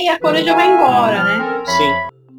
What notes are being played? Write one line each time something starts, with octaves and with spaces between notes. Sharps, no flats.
D#3 F3 G#3 F4 A4 B4
E4 F#4 A4 E5 F5 G#5
G#2 B2 E3 G#3 B3 E4
F3 F6
C4 C#4 A4 A#4
F2 F3 C#5 E5 B5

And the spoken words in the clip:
E a coruja vai embora, né? Sim.